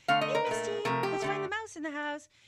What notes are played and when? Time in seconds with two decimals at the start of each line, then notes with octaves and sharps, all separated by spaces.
0.08 D3 A3 F5
0.21 D#5
0.35 A#4
0.47 A#2 A3
0.85 C3 F3 A3 A#4
1.03 G4
1.22 D3 A3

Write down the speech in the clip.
hey misty let's find the mouse in the house.